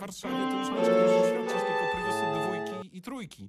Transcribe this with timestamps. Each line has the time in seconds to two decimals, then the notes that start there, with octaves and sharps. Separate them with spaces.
0.25 D3 C4
0.75 F3 F#3 A#3 A4 C#5
1.46 G4 G#4 B4 A5
2.00 A2 G#4